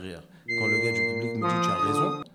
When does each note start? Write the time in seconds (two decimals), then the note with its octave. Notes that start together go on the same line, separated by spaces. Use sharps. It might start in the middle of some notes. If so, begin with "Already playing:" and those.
0.48 A#2 C7
1.41 F3 D#6
1.80 D3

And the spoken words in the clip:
rire. Quand le gars du public me dit tu as raison,